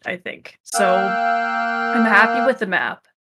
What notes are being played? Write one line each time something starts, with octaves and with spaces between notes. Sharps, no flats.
A#3 F5 G5 E6 F#6